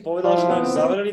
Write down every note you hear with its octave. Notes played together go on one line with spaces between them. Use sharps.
F3 F4
E4
B3
C4
C4